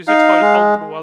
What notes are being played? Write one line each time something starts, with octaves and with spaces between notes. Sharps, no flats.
D#4 F5
G#3